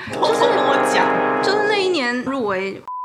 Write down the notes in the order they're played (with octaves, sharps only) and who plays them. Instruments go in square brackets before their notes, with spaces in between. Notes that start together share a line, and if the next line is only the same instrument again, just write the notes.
[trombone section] C#2 C3 D#3 G3 C4 G#4